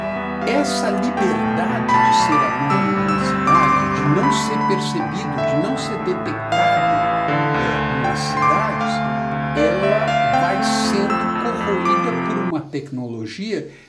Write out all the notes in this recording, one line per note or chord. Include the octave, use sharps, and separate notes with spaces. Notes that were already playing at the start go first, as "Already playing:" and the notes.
Already playing: E2 G3 E5
B3
G3 F5
B3
E2
A3 G5
B1
B2
B5
B1 A5
B1
D6
B1
G3 E6
D2
E6
C4
D2 D6
C6
D6
G3
D3
A3 B5
D3
B5
D3
E2 G5
D3
E5
D3
A1
A2
A2
E3 F5
A1
E3
D3
D2
D2
D2 G5
D2
C6
D6
A3
D2 F5
C3
D2
D2 D5
D2 E5
D2 F5
C4 G5
A3
F2
F2 E6
F2
F2
F3 D6
C3